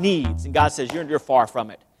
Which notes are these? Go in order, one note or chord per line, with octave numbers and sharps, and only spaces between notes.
E2
F#2